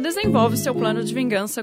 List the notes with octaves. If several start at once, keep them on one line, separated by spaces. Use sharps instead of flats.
A2 D#3 G#3 C#4 F4 G#4
D#3 G#3 C#4 F4 G#4